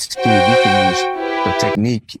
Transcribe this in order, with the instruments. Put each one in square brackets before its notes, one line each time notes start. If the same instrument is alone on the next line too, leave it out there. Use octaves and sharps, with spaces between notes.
[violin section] F#4 C5 G5
E4 G4 B4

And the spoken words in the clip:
Steve, you can use the technique